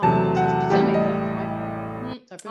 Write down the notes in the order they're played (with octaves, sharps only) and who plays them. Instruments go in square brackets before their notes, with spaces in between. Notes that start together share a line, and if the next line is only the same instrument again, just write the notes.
[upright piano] E2 C3 F#3 A3 A5
F#5
A1 A2 G3 G4
D#5